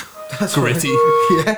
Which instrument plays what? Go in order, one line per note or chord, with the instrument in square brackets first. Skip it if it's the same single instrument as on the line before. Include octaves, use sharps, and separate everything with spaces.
[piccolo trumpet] D#5
[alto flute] A#4 [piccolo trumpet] C#6